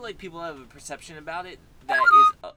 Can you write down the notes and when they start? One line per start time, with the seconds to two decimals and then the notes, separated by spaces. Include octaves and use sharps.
1.88 G5
1.94 G#6
2.00 C6
2.06 F6
2.11 D#6